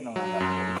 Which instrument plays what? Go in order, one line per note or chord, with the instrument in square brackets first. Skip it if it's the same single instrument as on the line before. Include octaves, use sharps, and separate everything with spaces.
[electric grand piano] F#3
F#2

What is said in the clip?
nu nganggap gelis